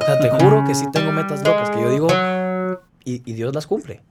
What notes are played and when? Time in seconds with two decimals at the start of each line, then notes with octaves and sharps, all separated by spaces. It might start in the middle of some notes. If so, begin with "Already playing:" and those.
0.01 D#5
0.39 C#3
0.96 G3
1.45 G#3
2.09 F#3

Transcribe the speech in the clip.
O sea, te juro que sí tengo metas locas, que yo digo. Y, y Dios las cumple.